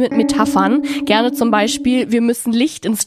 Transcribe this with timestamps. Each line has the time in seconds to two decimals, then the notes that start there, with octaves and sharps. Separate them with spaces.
0.11 C#4 D4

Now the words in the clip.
mit Metaphern. Gerne zum Beispiel, wir müssen Licht ins